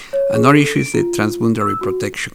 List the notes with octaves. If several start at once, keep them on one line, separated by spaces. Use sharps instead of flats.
C#5
G#4
A4
D7
F4
E6
F#4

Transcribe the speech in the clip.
Another issue is the transboundary protection